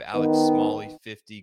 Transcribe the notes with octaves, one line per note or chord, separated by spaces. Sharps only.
D#3 B3